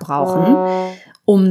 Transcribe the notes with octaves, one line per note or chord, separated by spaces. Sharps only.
F#3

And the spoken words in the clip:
brauchen, um